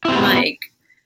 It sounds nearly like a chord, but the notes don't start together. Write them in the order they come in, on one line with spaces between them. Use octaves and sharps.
E4 C4 G4 B3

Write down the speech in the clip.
Like